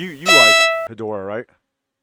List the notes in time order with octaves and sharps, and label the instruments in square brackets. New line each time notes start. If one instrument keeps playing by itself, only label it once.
[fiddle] E5